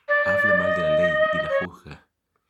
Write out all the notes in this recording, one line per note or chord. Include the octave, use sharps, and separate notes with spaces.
D5
D#5
C#5